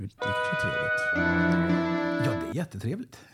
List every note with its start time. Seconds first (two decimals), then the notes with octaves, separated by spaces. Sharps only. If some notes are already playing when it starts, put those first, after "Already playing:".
0.22 B4 D#5 F#5
1.15 F2 E3 D4 E4
1.69 D4